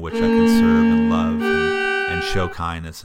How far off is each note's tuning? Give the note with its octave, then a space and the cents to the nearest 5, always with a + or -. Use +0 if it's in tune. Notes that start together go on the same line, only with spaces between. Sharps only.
A#3 -30 C#4 +0
G4 +0 F#5 +30